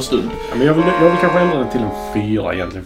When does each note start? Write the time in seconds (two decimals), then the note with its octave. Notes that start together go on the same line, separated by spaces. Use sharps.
0.06 F#2 D#3 A3 D5
0.26 A4 A#4
0.78 D4 F4 A#4 C5 C#5
1.56 F#3 G#3
2.55 D5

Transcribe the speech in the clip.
stund. Ja, men jag, vill, jag vill kanske ändra det till en fyra egentligen.